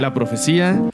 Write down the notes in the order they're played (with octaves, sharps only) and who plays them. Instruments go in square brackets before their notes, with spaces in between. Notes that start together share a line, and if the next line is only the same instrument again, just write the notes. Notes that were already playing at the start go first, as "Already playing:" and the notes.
Already playing: [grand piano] C4
D4
C4
[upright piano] D#3 A#3 [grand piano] F3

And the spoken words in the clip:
La profecía.